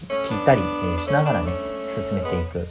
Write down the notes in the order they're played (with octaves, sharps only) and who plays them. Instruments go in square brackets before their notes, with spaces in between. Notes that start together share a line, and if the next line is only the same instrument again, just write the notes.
[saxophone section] A3 C#4
B3 D4
D4
A3 C#4
B3 D4
A3 C#4
G#3 B3